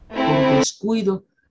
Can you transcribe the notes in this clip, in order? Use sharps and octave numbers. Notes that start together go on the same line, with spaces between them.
A3 C4 E4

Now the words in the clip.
por descuido